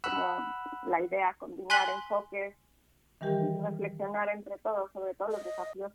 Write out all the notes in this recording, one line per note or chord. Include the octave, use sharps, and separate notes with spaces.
F#5 B5 E6 F#6
G#5 C6 F#6 B6 F#7 G7
D#3 E3 G3 G4 A#4
D#5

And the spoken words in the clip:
como la idea, combinar enfoques y reflexionar entre todos sobre todos los desafíos